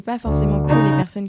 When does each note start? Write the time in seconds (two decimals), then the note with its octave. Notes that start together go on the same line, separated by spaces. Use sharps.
0.24 D2
0.67 C#3 D#4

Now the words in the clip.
pas forcément que les personnes